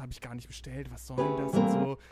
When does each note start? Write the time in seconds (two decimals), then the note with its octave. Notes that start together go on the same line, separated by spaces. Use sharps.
1.18 A3 C#4 G4 G#4 B4
1.53 E3 G3 A3 A#3 C4 A#4